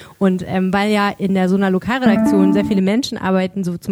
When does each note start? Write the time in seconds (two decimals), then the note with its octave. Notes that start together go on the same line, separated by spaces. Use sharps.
2.06 A3
2.16 A3
2.26 D4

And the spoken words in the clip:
Und ähm, weil ja in der so einer Lokalredaktion sehr viele Menschen arbeiten, so zum